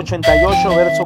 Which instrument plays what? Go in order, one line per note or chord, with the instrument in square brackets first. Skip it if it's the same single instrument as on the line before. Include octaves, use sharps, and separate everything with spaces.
[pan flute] E5
G5
E5